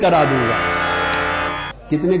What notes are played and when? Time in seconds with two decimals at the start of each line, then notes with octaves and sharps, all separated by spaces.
0.15 F2 D3 F3 E5
0.48 F#5
0.81 G#5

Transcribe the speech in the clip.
کرا دوں گا۔ کتنے